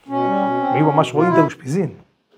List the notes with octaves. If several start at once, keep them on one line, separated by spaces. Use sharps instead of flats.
B2 C#4
G3
B2
C4
B2
B2
B2
F4
B2 E4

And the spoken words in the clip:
הם היו ממש רואים את האושפיזין.